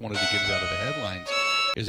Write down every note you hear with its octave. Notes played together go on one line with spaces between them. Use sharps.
E5 F#5
D#5
C#5 E6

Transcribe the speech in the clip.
wanted to get it out of the headlines. Is